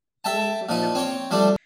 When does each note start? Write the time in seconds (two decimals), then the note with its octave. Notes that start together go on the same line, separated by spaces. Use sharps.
0.24 A4 E5 G5 A5
0.69 A#2 F3 D#4
0.95 C4 C#5 G5
1.31 F3 G3 A3 D4